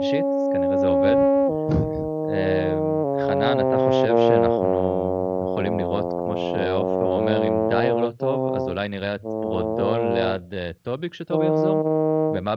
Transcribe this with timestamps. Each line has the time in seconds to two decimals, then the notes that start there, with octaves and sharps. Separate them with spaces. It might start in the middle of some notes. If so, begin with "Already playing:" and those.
Already playing: C#4
1.49 D#3
3.04 C#3
3.55 C3
4.08 A#2
4.58 F#2
5.62 F2
6.66 F#2
7.17 A2
7.70 A#2
8.21 C3
9.25 A2
9.76 A#2
11.31 D#3
11.83 D#3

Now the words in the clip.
שיט, אז כנראה זה עובד. אה, חנן, אתה חושב שאנחנו יכולים לראות, כמו שעופר אומר, אם דייר לא טוב, אז אולי נראה את רודון ליד טובי כשטובי יחזור? ומה